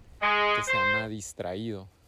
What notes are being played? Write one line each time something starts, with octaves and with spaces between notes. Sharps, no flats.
G#3
C5